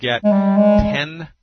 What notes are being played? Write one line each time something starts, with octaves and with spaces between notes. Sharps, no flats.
G#3
G3
G#3